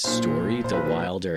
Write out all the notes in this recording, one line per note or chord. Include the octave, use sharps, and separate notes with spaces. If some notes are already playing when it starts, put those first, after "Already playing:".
B1 A#2 C5
C5
B1 A#2 B4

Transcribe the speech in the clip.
story, the wilder